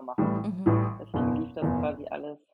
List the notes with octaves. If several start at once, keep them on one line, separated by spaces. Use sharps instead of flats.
A1 A2 E3 G3
A1 A2 E3 G3
F#1 E2 B2
F#1 E2 B2